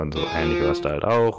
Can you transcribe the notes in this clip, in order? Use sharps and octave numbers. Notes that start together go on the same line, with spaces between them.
E3
G#4
F3